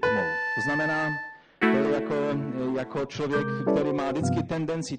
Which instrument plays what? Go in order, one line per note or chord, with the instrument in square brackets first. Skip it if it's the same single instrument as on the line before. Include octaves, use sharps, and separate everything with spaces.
[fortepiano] B4 [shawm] A5
[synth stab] A3 E4 F#4
[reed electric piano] C3 G#3 A#4 D6 G6
G3 C#4 E4 A4 B4 D5
F#4 C5
G2 C3 F3 B3 F5